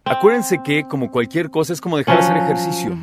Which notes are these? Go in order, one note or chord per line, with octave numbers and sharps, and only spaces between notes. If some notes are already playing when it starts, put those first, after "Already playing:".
C4
F3 F#3 C#4 F#5